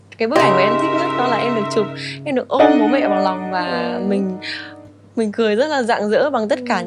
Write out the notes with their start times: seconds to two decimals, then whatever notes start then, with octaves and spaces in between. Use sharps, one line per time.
0.36 C#3 D#4 G4 A#4 D#5 E5 C6
2.59 D4 D#4 A4 D5 D#5 F#5